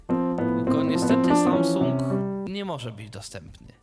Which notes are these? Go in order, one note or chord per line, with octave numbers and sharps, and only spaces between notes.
F3 C4
A2 B3
A2 C4
C4
F3
B3
C4
F3
D4
C4
E3 C#4
C3
G3